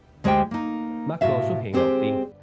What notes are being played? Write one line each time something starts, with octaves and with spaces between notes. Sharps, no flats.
D2 G#3 G4 C5 D5 G5
A#3 D#4
A2 C3 F#4 E5 F5
G#3 B3 C4 G4 G#4 C5